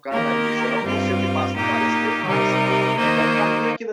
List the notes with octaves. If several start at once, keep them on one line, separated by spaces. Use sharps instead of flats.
D#3 A#3 G4 A#4
G2 G3 C4 F4
A#2 A#3 D#4 G4
C3 G3 D#4 A#4
D#3 A#3 D#4 C5